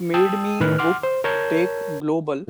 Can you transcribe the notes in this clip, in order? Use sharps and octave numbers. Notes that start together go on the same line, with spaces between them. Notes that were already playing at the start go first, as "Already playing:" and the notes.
G5 A5 D#6 E6
A2 D#3 B4 F6 F#6
F#5 C6 D6 F6
C5
A#4 C#5 A5 G6 G#6